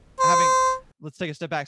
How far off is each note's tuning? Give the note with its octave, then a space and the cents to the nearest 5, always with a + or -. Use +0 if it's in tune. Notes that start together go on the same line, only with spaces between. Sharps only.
C5 -15